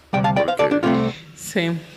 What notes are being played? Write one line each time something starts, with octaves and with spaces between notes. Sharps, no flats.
D2 C3 G3 D5 G5
F5 A5
D5 G5
C5 F5
A4 D5
D4
C2 C3 A3 C4 F4